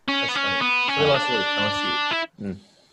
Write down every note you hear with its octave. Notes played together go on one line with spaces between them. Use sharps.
C#4
B3
C#4
B3
C#4
D4
E4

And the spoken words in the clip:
確かに。それはすごい楽しいうん。